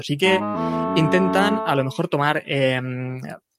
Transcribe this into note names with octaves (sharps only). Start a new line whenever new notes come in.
G#2 F#3
G#3
E2 A3
A3
F#2
F#2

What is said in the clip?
Sí que intentan a lo mejor tomar, em,